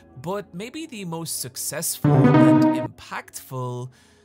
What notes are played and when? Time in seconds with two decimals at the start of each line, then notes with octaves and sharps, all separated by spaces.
2.04 D3
2.14 C3
2.24 B3
2.34 D#4